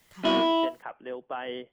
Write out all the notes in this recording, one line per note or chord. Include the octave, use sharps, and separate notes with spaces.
C2 B2 E4